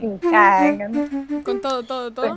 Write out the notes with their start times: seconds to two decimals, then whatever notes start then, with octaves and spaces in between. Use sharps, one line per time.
0.23 F4
0.29 E4
0.37 F4
0.58 D4
0.94 D4
1.11 C#4
1.29 D4
1.47 G4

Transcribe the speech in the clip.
ti. Ay, no. Con todo, todo, todo.